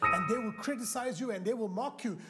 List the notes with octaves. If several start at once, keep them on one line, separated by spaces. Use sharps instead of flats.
D#6 E6 A#6 C#7 D#7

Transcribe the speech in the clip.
And they will criticize you and they will mock you.